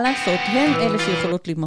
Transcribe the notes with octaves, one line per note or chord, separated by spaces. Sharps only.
B3 C4
E3
F4 D5